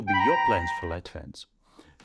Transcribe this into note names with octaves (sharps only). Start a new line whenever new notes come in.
G5
B5
A#5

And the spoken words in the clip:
be your plans for Latvians?